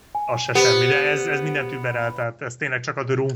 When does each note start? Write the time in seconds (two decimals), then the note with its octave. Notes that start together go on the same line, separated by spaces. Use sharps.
0.15 G#5
0.55 B3 G4 C5